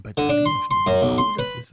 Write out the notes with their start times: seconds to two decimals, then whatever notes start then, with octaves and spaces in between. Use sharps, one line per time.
0.17 D3
0.29 D4
0.46 C6
0.71 C6
0.87 F#2
1.02 B1
1.18 C6
1.39 B4